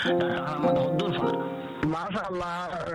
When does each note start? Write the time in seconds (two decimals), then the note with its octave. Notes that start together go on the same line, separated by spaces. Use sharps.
0.05 F3 C4 F4
0.63 F3 C4 F4
1.21 C#3 F3 C4 G4 A#4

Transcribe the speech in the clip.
ডাটা হাম মাদে হদ্দুর ফার মাশাআল্লাহ